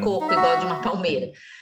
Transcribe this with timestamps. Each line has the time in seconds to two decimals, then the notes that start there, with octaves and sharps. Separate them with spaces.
0.20 D#4
0.28 E5
0.36 F#4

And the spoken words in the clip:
coco igual de uma palmeira